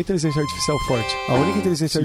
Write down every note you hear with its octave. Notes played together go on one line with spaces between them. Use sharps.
C6
G4 C5 D5
F#2 D#4 F4 D5 F5 G#5 C6